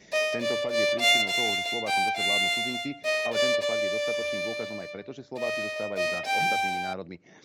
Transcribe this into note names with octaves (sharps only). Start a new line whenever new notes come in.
D#5
D5
D5
F5
F5
G5
F5
D#5
D5
D5
D#5
D#5
G5